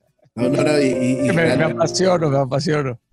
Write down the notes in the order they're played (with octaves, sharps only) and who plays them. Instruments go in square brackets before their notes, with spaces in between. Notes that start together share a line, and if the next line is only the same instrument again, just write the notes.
[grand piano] C3 F3 D5
D#5
D5
C5
D5
A#2 F3 D#5